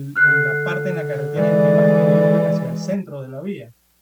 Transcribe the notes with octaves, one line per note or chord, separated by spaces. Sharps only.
D3 F6 F#6 C7
E3 G#3 D5